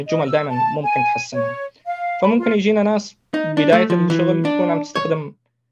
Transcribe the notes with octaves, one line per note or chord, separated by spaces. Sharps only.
D#5
E6
A5
G#5
C#5
F5
B5
F4
D#4
D4
A3
F3
E3
D4
C#5